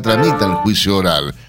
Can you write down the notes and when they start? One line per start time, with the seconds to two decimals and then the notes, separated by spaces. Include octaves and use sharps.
0.06 F3
0.15 A4
0.24 D4